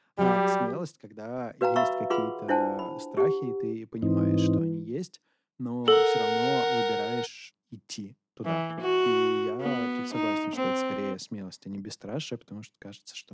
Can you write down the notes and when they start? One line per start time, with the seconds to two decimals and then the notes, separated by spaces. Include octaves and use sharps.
0.18 F#3 G3 G4
1.61 F#4 B4 F5 G5 A#5
1.76 E5 F5 A#5 B5 C#6 E6
2.10 F4 G#4 B4 F#5 B5 C6
2.48 D4 E4 C5 F#5 G#5 A5
2.79 B5
3.17 G4 F#5
4.02 G#2 E3 C4 D#4
5.88 A4 A#4 F#5
8.45 E3
8.81 F#4
9.62 B3
10.14 D#4
10.56 C4